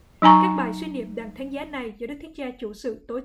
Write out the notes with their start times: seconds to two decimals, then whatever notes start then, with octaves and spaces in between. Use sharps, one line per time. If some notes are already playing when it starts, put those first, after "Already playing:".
0.22 F#3 D#4 G#5 A#5 C#6